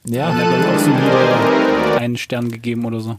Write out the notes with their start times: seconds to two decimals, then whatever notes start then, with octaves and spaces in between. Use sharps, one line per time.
0.12 F3 A4 A5 F#6 D#7
0.49 D#3 E3 G3 G#3 D4
0.86 G4 A#4 C5 D5 D#5 G#5
1.26 A3 C4 D#4 A#4 B4
1.65 D#2 F#4 D5